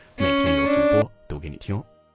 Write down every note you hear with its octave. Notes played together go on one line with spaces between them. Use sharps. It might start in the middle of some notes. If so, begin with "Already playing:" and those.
C#4
D4